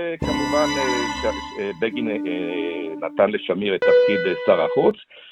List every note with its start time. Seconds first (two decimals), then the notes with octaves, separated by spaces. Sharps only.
0.21 C#2 A3 C4 D4 A5 B5 C6
1.91 D4
3.82 B4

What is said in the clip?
כמובן ש... בגין נתן לשמיר את תפקיד שר החוץ,